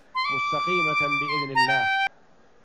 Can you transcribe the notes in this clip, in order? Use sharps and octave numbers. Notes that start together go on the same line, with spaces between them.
C6
D6
C6
A#5
G5